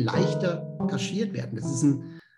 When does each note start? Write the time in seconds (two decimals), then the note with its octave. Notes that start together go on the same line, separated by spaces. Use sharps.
0.14 D3 E3 G#3 A#4 B4
0.80 F#3 G3
1.62 E3 E4